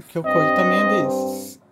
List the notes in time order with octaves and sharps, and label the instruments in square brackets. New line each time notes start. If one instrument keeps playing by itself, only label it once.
[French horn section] G2 C4 [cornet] D#5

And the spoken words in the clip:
Porque o Code também é desses.